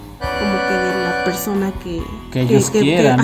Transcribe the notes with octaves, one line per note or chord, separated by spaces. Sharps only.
C#4 B4 D5 F#5 F#6 G6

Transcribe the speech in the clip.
como que de la persona que, Que ellos quieran, ¿no?